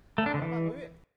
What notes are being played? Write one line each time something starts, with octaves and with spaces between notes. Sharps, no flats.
A3
D4
D3
E3